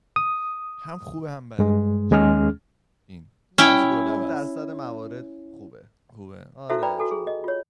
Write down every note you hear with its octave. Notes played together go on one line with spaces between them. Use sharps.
D#6
G2 G#3
D#2 G#3 C#4 G#4 F6
C#4 E4 G5
D#4 E4 F#4 A4 C5 E5
B4 D5 G5 A#5 B5
F#4 A4 G#5
G#4
D#5
F4 C#5